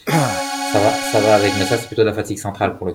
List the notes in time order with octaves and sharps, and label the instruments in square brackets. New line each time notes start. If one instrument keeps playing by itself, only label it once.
[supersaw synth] C#4 F#5 G#5 C#7